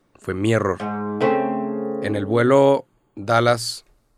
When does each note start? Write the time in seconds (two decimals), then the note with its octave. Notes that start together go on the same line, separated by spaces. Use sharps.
0.80 G#2
1.21 C#3 A3 C4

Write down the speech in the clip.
fue mi error. En el vuelo Dallas